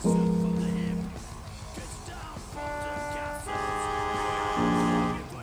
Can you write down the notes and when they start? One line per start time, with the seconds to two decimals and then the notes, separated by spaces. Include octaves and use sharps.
0.04 F3 G#3 B3 A#4
2.55 D4
3.47 G#2 G4 G#4
4.56 A#1